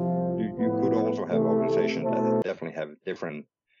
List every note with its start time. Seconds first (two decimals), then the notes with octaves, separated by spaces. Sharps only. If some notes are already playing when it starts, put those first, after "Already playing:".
Already playing: C2 C3 F3
0.58 A2 F3 B3 E4 B4
1.30 C3 E3 A3
2.03 B2 A3 E4 A4 C5